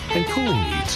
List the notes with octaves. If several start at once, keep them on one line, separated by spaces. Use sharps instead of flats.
A4
G#4
A#4
A4
G#4
G4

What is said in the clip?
and cooling needs